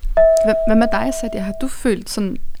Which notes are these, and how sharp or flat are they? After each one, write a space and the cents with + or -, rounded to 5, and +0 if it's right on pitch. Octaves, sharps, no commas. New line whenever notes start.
E5 -25